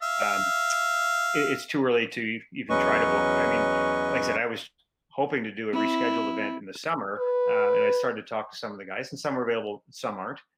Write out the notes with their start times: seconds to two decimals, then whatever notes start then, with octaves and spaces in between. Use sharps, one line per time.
0.03 E5 F5
2.70 E2 F#3 C#4 B4 D#5 C#6
5.73 C4 E4
7.19 B4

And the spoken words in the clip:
um, it, it's too early to even try to book. I mean, like I said, I was hoping to do a rescheduled event in the summer, uh, and I started to talk to some of the guys, and some are available, some aren't.